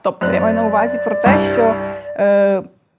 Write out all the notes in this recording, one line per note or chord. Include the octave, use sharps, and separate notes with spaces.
F#2 C4 D5 F#6
C2 G2 G3